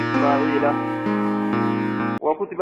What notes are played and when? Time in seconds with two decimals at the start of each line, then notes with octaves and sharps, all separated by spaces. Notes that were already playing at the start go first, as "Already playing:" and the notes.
Already playing: A#2 D#4
0.14 C4
0.61 A#2
1.06 G#3
1.53 A#2
2.00 A#2